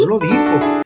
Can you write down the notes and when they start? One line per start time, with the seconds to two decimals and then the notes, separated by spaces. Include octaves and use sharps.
0.21 B4
0.31 D4 F#4 A4
0.46 F#4 A4
0.61 E4 G#4